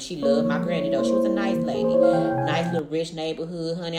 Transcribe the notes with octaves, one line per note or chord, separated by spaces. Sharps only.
A#3 C#5
F3
G#3
E4
A#3 C5
E4
A#3
E3
A#3 G#4
C5
E4 C#5
F5
E3 G5
G5
C3
G#5
F3 G5